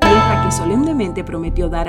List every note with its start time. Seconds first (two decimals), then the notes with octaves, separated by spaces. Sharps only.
0.02 F1 A2 E4 A4
1.47 D1